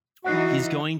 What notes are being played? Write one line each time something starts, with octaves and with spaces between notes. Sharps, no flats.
E3 D#4 F#4 F#5 F#6 C7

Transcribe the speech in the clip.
He's going